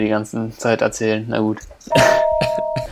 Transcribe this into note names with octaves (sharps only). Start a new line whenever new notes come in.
D#5 E5 A#5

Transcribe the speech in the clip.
die ganze Zeit erzählen? Na gut.